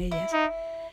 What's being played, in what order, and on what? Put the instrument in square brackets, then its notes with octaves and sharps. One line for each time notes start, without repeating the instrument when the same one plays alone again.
[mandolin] E4
[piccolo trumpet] D#4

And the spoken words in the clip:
ellas